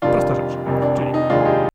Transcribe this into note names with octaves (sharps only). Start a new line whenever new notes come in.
F1 F2 D#3 G3 D4 F4
F1 F2 D#3 G3
D4
D4
D#4
F1 D#2 D#3 G#3 D4 F4
G#4
D#4 G4